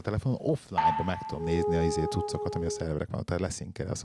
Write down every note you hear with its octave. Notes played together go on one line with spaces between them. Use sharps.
A5
G#4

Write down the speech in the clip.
telefon offline-ba meg tudom nézni a izé cuccokat, ami a szerverek van, tehát leszinkel az